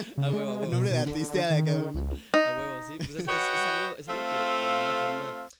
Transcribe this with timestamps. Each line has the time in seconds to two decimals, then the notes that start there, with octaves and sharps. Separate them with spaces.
0.17 C#3
0.33 G#3
0.72 B2
0.91 B2
1.06 D3
1.50 D#3
1.94 C#2
2.34 D#4
3.27 F#4 B4 C#5 D#5 F#5 G5
4.08 A3 C4 F4 A4 F5